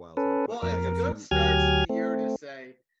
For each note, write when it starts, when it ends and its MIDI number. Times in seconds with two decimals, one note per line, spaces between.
0.17 0.46 61
0.17 0.46 69
0.17 0.46 71
0.62 1.12 41
0.62 1.12 70
1.31 1.84 38
1.31 1.84 54
1.31 1.84 67
1.31 1.84 80
1.31 1.84 89
1.31 1.84 92
1.89 2.36 57
1.89 2.36 60